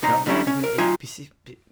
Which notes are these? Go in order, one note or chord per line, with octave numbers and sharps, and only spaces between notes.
C2 D#4 A#5 C6
A2 D3 F#3 G3 C#4 E4
C#4
A#4
F#3 D#4 F4 G5 G#5